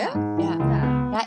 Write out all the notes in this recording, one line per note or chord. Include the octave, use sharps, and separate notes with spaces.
G#2
E3
C#2
B3